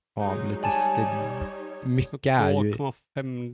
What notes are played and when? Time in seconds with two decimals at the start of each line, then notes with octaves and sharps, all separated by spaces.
0.20 F#3 G#3 D#4
0.63 G3 D#4 C#5 D5 G#5 A5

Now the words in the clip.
av lite, det mycket är ju 2,5D.